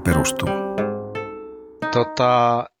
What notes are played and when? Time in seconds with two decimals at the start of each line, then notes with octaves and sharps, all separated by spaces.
0.11 C4
0.47 G3
0.78 G#2
1.15 A4
1.82 D#4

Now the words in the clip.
perustuu. Tota,